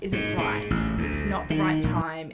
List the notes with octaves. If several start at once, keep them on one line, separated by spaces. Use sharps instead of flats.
G#2
G#2
A1
D2
D#3
A#1